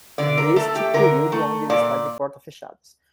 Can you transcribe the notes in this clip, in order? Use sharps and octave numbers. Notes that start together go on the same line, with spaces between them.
D3 D5
A#4
A3 A4
G4
D3 A#4
A3
A#2 D5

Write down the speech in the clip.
neste período onde ele está de porta fechadas.